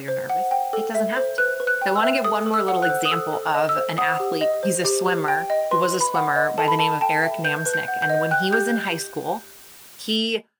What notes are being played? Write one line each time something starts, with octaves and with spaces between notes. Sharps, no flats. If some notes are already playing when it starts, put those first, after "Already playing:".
C5
F#5
G5
A4
E5
C5
B4 F#6
B4
F#6
G5
E6
E5
A4 D#6
A4
E6
F#5
F#6
C5
D#6
A4 E6
A4
D#5
E6
C5
F#5 D#6
G4
D#5
C5
G4
G4
G5
D#5
B4 C6
B4
B5
F#5
D#5
A4 A5
B5
A4 A5
G5 A5
E5
B4 G6
B4
G6
F#5
G6
D#5
G5 F#6
G4 G6